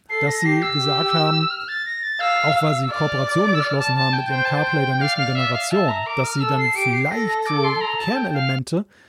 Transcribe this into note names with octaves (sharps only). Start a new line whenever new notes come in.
A4 C7
A#6
G4 C7
E6
G4
F6
A6
A#6
A6
F5 E6
E6
D5 F6
D6
E6
F6
A5
A5
G5
C5 G5
A5
G5
D5 F5
F5
E5
F5
E5 A5
A#5
A#4 D6
F6
A4 E6
C7
G4 D7
C7
A4 A#6
A#6
D6
C6
A#5
A5
G5
F5